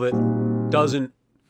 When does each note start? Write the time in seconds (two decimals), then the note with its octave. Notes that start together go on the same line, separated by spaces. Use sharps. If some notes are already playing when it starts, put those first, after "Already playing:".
0.12 A#2 G3 C4 D#4 F#4